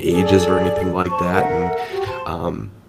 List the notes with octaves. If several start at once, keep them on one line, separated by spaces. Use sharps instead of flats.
G#4 A4 D5
C5 A5 C#6
A4 A#4 E5 F#5
F#4 G4
C5 A5 C6